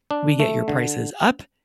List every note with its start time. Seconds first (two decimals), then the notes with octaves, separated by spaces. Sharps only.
0.11 D4
0.40 A3
0.68 D3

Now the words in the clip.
We get your prices up